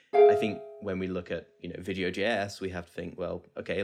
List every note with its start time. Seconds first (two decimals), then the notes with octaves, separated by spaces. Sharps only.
0.13 G#4 E5 F5 G5